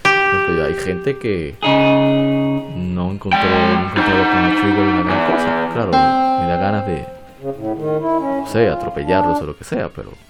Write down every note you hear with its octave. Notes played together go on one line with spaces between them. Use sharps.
G4
C#3 D#4 G#4
G#3 G5
D#4 C5
E3 B3
C4
C#3
A2
D#3
E4
C#4
G#2
F4
D4